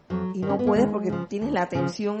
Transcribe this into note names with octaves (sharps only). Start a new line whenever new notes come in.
F2 F#3
D#3
C#4
B3
A#3
D#2 G#3
C#3 F3
D#2
C#3 F3